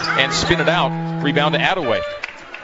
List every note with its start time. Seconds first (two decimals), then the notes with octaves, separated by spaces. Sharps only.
0.01 E3
1.84 D5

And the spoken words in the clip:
and spin it out. Rebound to Atewe.